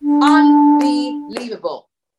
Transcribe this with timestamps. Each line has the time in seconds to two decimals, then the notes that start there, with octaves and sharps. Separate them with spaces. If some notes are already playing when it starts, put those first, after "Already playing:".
0.03 D4